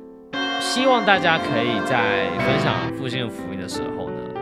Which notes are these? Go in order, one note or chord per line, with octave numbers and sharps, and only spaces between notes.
A#3 C#4 F#4 C5
A3 A#3 F4
G3 F4 B4
C2 B2 E5 C#7
A#5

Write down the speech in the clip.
希望大家可以在分享复兴的福音的时候呢，